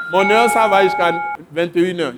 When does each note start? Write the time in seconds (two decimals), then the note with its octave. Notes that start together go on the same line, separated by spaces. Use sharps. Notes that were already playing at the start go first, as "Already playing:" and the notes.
Already playing: F6
0.19 G#5 C#7
0.47 F6
0.74 G#5
1.01 F6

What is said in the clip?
Mon heure, ça va jusqu'à 21h.